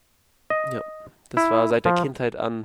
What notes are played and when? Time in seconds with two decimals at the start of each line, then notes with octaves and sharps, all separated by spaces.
0.50 D#5
1.37 E4
1.86 F3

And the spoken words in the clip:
Ja, das war seit der Kindheit an.